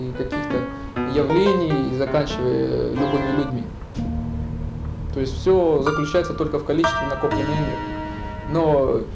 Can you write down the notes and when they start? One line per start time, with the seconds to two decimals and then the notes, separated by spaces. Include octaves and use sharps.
0.15 B4
0.32 D4
0.50 C#4
0.96 B2
1.30 A#4
1.46 C5
1.70 G4
2.07 C3
2.30 A3
2.96 D4 E4 G4 A4 C5 F5
3.96 D1 D#2 A#3
5.87 D6 F6
6.84 E5 A#5 D6 G6
7.31 G#2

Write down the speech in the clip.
каких-то явлений и заканчивая любыми людьми. То есть все заключается только в количестве накопленной энергии. Но